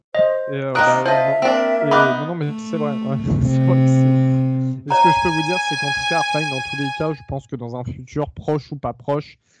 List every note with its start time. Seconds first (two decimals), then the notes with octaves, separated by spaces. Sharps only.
0.15 C5 D#5
0.75 D#3 A#3 D4 A#5 D#6 F#6 D7
1.06 F4 C5 D#5 E5 A5
1.42 A#3 C4 D4
1.91 B3 D#4 B5 D6 F#6
2.46 A3
3.42 C3
4.91 C#5 G#5 A#5